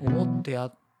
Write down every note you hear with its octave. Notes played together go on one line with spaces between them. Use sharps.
B2 E3 F#3 B3